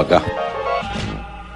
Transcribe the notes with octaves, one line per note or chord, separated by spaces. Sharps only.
D#3
A4 C5 G#5 A#5
A#4 C#5 D#5 F5 G5
G#4 A4 C5 C#5
B4 C#5 E5 F5 C#6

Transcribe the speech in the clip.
acá.